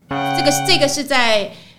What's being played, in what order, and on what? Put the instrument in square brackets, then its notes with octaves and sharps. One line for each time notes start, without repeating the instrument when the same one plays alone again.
[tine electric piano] C#3 [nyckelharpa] F#5 G5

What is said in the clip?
这个这个是在。